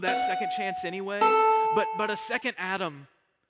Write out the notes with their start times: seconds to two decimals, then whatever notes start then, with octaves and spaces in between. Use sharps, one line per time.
0.08 F#5
1.21 A4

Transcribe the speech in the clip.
that second chance anyway, but, but a second Adam.